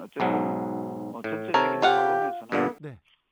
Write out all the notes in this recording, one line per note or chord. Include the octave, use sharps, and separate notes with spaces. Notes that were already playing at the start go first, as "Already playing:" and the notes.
B1 G#2 F#3
A2
C3 A4 A#4 C#5
F4 G4 F5 F#5
G2 A#2 D3 B3